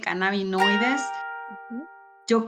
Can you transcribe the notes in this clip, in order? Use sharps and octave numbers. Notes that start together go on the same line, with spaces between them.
G4 A#4 A#5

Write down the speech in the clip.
cannabinoides, yo